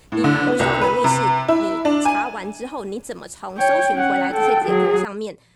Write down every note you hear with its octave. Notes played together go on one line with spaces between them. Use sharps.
A2
D3
B3
C2
B4
C3
E4
D4
G#5
C#5 G5
C#4 F#5
A4 G5
F#3 G#4